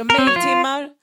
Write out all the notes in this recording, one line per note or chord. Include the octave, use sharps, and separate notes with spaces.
A#4
C4
C#5
F4